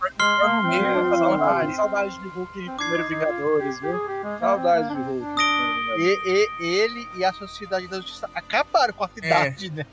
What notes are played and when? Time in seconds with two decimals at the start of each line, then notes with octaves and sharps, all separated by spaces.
0.19 G#3 C6 F6 C7 G7
0.41 A#3
0.63 C4
0.84 C4
0.94 D4
1.03 C4
2.67 C4
2.79 D4 D6 G#6 C7
2.95 D#4
3.11 D#4
3.27 F4
3.60 G4
3.84 G4
3.92 G#4
4.08 G4
4.24 G#3
4.41 A#3
4.57 C4
4.73 A#3
4.90 D4
4.94 C4
5.16 D4
5.37 D#6 A#6 D7 G7